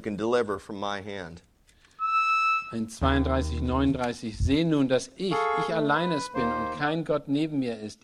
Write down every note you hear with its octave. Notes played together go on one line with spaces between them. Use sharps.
E6
D#2
G#4 A4 F5 C#6
A3
B4
D#2 A#3 C5
D4